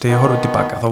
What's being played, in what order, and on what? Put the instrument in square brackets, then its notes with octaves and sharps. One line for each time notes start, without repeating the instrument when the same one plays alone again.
[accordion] B2 D#3 B3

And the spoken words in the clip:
þegar ég horfði tilbaka þá